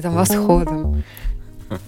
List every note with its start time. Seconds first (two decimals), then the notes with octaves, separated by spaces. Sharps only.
0.12 G#2
0.30 G#3
0.50 C4
0.67 D#4
0.84 D2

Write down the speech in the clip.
там восходом.